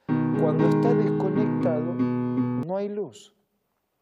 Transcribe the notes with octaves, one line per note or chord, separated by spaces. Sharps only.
B2 D#3
D#3 G#3
D#3 G#3
D#3 G#3
B2 D#3
B2
B2
B2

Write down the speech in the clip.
Cuando está desconectado, no hay luz.